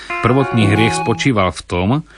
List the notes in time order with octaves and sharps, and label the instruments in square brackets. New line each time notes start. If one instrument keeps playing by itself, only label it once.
[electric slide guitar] F4 [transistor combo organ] E6
[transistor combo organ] F#4 C#5 [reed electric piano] G#5 F6
[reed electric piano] E3 [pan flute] C#4
[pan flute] G#5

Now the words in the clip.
Prvotný hriech spočíval v tom,